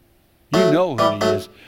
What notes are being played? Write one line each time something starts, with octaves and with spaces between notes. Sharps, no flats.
F#3 A3
E3 G3
F#3 A3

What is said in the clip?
You know who he is.